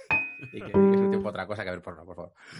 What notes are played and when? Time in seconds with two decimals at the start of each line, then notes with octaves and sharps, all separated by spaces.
0.11 D#7
0.74 G3